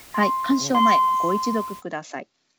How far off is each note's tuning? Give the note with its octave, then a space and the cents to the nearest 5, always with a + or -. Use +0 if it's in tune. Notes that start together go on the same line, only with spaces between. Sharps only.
C6 +5
C6 -15